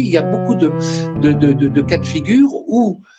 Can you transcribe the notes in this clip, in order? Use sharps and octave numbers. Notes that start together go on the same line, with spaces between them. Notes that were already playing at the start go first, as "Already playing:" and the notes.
Already playing: C3
F#3
E3
A2 D3
G2
A2
B2
A2 C3
E2
F#2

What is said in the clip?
Il y a beaucoup de, de, de cas de figure où